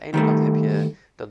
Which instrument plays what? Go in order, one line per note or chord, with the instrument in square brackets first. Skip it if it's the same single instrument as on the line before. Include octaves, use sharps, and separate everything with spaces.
[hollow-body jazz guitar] D#3 G3 A3